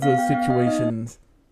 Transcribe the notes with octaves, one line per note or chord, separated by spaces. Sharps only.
B3 F5
G5
B3 F5
D#5
D#4 D#5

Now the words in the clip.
those situations